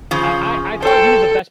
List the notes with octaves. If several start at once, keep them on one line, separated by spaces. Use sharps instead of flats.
C#3 F3
A4 C5 G5